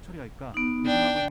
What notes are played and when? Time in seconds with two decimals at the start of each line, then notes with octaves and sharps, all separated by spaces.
0.54 B3 D#4
0.86 D4 G5